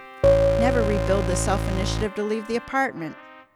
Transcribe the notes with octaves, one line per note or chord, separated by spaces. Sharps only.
A1 C#5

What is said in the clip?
Never rebuild the self initiative to leave the apartment.